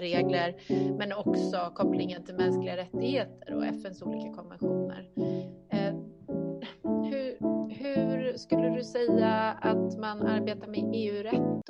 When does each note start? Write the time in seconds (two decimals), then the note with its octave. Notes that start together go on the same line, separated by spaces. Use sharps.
0.14 C#3 G3 C#4 F#4
0.69 C#3 G3 C#4 F#4
1.25 D3 F#3 B3 E4
1.81 D3 F#3 B3 E4
2.38 B2 F#3 C#4 F#4
2.93 B2 F#3 C#4 F#4
3.49 D3 A3 D4
4.05 D3 A3 D4
4.61 C#3 F#3 C#4 E4
5.17 C#3 F#3 C#4 E4
5.73 E3 G3 C#4
6.28 E3 G3 C#4
6.84 D3 A3 E4
7.40 D3 A3 E4
7.96 E3 A3 E4
8.51 E3 A3 E4
9.08 A2 F#3 C#4 E4
9.63 A2 F#3 C#4 E4
10.19 A2 G3 C#4 E4
10.76 A2 G3 C#4 E4
11.31 A2 E3 B3 D4 F#4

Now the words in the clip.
regler, men också kopplingen till mänskliga rättigheter och FNs olika konventioner. Eh, hur, hur skulle du säga att man arbetar med EU-rätt